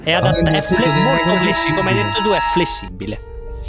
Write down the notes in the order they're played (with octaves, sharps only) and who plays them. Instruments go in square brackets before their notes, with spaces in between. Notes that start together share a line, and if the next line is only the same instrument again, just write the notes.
[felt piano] C5 D5 D#5 [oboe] G#5
[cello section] E4 [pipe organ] A#5 E6